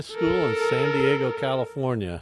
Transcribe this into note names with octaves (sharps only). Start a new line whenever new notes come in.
A4 A#4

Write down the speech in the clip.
School in San Diego, California.